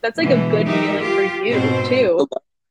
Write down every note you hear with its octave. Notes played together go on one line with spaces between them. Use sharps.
B2 D3 E3 G#3
F#3 G#3 D#4 G4 A#4 E5
F4 G4
G#2 B2 C4 C5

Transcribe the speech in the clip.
That's like a good feeling for you too.